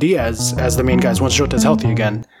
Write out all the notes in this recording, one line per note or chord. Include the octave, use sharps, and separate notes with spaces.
E1
B2
D#2
D#1
F#3
F#2
F2
A#1
A3
A#2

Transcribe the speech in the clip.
Diaz as the main guys, once Jota's healthy again,